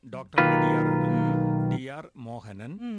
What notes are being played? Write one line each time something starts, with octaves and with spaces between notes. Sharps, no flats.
B1 D#3 A#3 F4 B4